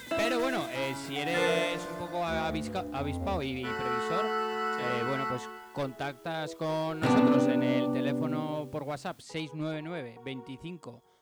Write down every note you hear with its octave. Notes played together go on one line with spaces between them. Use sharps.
E4
C#3
D4 F#5
F3 D4 F4 A#4 B4 A6
E5
D2
G2
F2
D#2
A3 F#4 A4 B5 E6 F#6
C3 B3 D4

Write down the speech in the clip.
Pero bueno, eh, si eres un poco avisca- avispado y previsor, Sí. eh, bueno, pues contactas con nosotros en el teléfono por WhatsApp 699 25